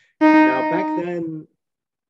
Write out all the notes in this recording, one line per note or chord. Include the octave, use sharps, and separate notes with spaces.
D#4